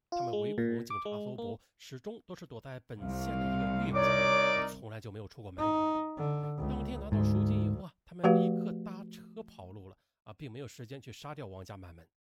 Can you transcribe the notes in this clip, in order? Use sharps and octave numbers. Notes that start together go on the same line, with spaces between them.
F4
G#3
A#2
D6
G#3
A#3
C2 C3 F5
D#4 A#4 C#5 D5 D6
D#4
D3
C#2
D2 G#2
F3 A3 F#4 G4 B4 F5